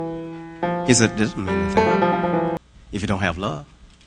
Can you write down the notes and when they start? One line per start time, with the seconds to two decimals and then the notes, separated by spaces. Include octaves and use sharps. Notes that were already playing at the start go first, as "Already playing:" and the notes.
Already playing: E3
0.63 F3
1.48 G3
1.77 A3
1.86 F3
1.90 G3
2.02 F3
2.12 F3
2.23 F3
2.33 E3